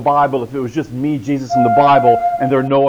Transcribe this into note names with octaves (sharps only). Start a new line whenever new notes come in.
F5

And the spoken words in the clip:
Bible if it was just me, Jesus, and the Bible, and there are no